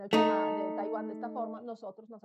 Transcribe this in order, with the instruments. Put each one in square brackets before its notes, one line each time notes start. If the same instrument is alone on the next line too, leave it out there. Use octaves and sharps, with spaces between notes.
[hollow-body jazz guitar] A3 D#4